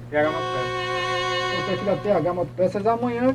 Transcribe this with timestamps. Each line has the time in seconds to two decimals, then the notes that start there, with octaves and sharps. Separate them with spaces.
0.24 F#4 C5